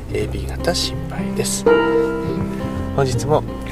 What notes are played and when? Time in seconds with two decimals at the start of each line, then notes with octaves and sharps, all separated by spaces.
1.66 A#4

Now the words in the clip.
AB 型心配です。本日も、